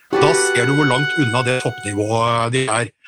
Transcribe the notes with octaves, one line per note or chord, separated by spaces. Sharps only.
F#4 G4 A4 B4 F#5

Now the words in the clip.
Da ser du hvor langt unna det toppnivået de er.